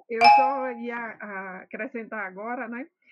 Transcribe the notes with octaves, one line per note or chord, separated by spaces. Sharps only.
F5 G#5